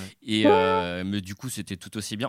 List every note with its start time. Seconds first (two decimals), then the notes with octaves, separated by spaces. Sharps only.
0.44 D4
0.49 G#4
0.54 A4